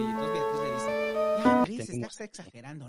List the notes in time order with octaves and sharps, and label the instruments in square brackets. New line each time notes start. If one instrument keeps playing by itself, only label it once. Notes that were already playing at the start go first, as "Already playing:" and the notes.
Already playing: [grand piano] A3
[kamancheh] C#5
C#5
D5
D#5
[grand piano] B3